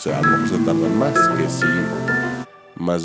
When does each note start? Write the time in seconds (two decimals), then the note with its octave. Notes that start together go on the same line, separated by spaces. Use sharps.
0.08 D3
0.23 A2 E6 G#6
0.39 A2
0.54 A2
0.70 E3
0.85 A3
1.01 E4
1.15 F3 E6 G#6
1.31 C3
1.46 C3
1.61 F3 F6 A6
1.77 A3
1.93 C3
2.08 B3 F6 A6
2.23 F4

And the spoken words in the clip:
a lo mejor se tardan más, que si más